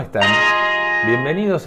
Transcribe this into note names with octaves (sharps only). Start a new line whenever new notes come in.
F4 G#4 D#5 A#5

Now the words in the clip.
están? Bienvenidos